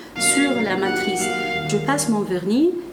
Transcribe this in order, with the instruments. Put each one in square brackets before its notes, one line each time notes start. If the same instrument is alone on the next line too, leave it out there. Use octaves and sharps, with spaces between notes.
[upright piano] B2 F#3 A#3 D4 [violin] F5
[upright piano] B2 F#3 A#3 D4
[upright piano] F#3 A#3 D#4 G4 [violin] F#5
[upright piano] F#3 A#3 D#4 G4 [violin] F5
[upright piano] D#2 D#3 G3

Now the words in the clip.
sur la matrice. Je passe mon vernis,